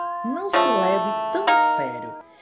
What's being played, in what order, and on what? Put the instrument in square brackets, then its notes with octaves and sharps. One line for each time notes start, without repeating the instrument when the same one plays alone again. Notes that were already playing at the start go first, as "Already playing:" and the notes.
Already playing: [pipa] F4
C#3 F3 A3
A#3 D#4 A#4